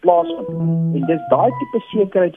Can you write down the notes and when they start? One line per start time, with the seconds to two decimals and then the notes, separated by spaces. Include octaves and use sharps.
0.18 E4
0.30 B4
0.48 E3
0.60 E3
1.03 F5
1.28 C3
1.50 B5
1.93 F#3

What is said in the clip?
plaasvind. En dis daai tipe sekerheid